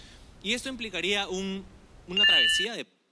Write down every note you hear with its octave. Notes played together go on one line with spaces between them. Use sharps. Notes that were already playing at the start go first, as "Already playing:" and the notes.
F7
A6
F#7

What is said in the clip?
Y esto implicaría una travesía de